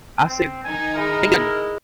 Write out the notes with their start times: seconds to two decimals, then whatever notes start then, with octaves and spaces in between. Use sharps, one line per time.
0.23 C4
0.64 D#3 D#4 G#5
0.95 G#3 E4 A#4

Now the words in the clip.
hace 20 años